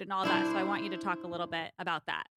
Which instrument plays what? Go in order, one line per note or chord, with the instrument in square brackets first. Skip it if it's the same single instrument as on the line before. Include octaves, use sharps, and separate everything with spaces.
[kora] D4 E4 C5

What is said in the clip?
and all that. So I want you to talk a little bit about that.